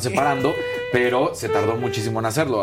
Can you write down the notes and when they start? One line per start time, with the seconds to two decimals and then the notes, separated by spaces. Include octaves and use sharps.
0.20 B4
1.48 A4
1.81 G4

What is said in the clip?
separando, pero se tardó muchísimo en hacerlo.